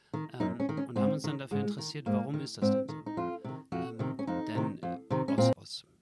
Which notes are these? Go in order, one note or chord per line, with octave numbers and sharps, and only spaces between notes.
D#3
F#2 D#4
C#4
D#3
C#4
G#2 C4
D#3
G#2 G#3
D#3
G#2 A#3
D#3
G#2 C4
D#3
D#4
F2 F4
C3 D#3
F2 F#4
C3 D#3
C#4
F2 D#4
C3 D#3
F2
C3 D#3
C#4
A#2 C4